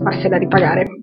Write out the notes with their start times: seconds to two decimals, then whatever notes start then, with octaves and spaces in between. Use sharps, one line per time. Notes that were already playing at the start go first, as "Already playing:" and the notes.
Already playing: C#3 E3 B3
0.13 E4
0.34 B3
0.53 C#3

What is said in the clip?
farsela ripagare,